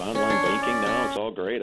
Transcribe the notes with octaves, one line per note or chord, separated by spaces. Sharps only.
C#4 C#5
D4
C#4
D5
C#4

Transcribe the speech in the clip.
online banking now. It's all great.